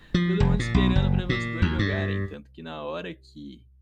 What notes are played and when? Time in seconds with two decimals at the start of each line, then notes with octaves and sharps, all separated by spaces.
0.14 F3
0.40 F1
0.59 A#2
0.74 B1
0.96 F#1
1.29 A#2
1.62 D#2
1.79 G2